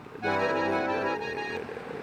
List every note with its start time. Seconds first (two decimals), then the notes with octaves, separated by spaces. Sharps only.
0.22 E3 G3 C4 E4 F#5 G#5
0.38 G#5 A#5
0.55 G#5 A#5
0.71 F#5 G#5
0.88 G5 A5
1.04 G#5 A#5
1.20 G#5 A#5
1.36 G#5 A#5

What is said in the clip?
De, de, de, de-